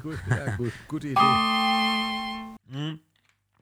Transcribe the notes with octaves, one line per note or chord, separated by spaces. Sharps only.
A3 G5 C6 D6 D#6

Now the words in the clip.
Gut, ja, gut, gute Idee. Mhm.